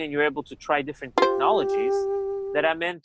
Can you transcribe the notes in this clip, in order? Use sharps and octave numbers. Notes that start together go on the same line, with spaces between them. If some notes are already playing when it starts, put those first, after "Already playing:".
F4 G4 C5